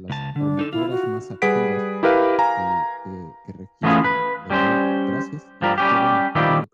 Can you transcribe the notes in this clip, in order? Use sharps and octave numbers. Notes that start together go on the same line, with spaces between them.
C#2 A5
D3 D4
D#4 A4
E4 F4
F#4
G3 G#4 B4 F#5 B6 D7
E4 G4 A#4 B4 F5
F5 G#5 A#5
E3 A3 B3 C#4 F4 G#4
B4
G3 C#4 C5
F3 G3 A#4
G3 C#4 G4
D#3 F3 G3 E4 G4